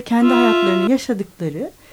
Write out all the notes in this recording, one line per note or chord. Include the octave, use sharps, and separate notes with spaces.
F4 E5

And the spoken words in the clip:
kendi hayatlarını yaşadıkları